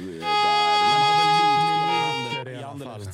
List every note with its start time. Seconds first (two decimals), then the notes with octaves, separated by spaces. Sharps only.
0.23 G#4
1.88 A#4